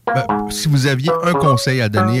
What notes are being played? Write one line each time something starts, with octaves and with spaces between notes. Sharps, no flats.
A#3
G#2
E3
C#3
C#5
F#3